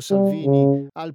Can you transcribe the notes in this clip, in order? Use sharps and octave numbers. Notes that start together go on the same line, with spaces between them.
G3
C#3